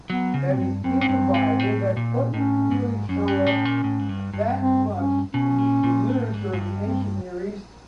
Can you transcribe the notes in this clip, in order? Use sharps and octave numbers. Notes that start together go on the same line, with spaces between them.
F#3 B3
C#3
C4
G2
F#2 C4
G#2
G2
G#2
A2
A#2
A2 C#4
G#2
F#2 C#4
G2
A2
A#2
A2
G#2
G2
G2
C4
C#4
B2 C#4
A#2
A#2
A2
G#2
G#2
G2
C4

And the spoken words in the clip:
that is in the Bible that doesn't really show up that much in the literature of the ancient Near East